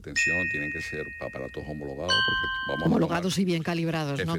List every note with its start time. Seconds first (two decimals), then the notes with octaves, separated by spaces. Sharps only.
0.16 A#6 D#7 E7
2.09 C6 G6 F#7 G7